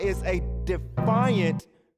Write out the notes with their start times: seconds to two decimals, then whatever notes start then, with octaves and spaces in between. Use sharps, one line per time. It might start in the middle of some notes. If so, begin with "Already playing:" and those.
0.03 A#1
0.97 B2 D#3 F3 G3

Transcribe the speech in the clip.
is a defiant